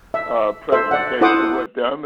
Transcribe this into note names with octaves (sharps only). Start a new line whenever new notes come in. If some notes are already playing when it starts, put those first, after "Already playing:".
E5
A4 C5 E5
D5 F#5
E4 A4 C5 F#5 D6 D#6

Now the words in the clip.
uh, presentation with them.